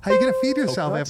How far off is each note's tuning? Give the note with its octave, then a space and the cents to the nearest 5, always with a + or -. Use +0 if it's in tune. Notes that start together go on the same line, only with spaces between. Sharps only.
C5 -10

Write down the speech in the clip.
How you gonna feed yourself Coconuts?